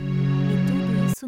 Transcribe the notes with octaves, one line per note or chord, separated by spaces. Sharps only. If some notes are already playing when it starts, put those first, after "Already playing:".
Already playing: C#3 F#3 C#5
C#5
C#3 F#3 C#5